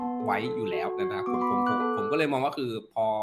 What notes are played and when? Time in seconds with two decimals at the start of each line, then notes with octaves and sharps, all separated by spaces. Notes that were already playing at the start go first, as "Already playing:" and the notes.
Already playing: B3 A5 C6
0.20 A4
0.46 A4
0.72 F#4
1.00 F#4
1.26 B3 D6
1.34 C6
1.41 B5 D6
1.53 B3
1.67 D6 F#6
1.80 A4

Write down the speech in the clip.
ไว้อยู่แล้วนะครับผมผมผมผมก็เลยมองว่าคือพอ